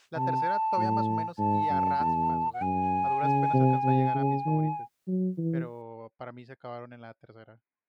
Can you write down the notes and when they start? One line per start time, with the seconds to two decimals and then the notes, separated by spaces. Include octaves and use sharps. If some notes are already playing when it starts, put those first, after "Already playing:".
0.16 C3 A5
0.77 A2
1.38 G#2 A5
1.70 F#2
2.00 E2
2.54 F#5
2.61 F#2 G#5
3.23 C#3
3.53 C3
3.84 C3
4.15 C#3
4.46 D#3
5.08 F#3
5.38 E3